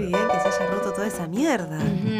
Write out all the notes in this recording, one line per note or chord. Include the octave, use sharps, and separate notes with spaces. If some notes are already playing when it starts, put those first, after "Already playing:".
B4 D5
D5 F#5
B4 D5
B4 D5